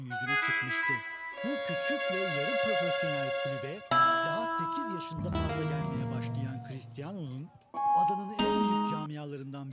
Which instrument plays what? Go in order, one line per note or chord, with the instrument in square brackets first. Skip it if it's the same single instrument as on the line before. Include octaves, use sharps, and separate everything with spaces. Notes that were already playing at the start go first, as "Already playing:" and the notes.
[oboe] F#5
G#4
E4
E4
B5
[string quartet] C#5 F5
[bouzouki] E4
[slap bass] G2 D#3 A3
[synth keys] D#2 E4
[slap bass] D#3 [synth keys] A#3
[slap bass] F#3
A#2 C#3 E3
[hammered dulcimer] G#5 C6 C#6
[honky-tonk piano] G#3 [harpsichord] D#4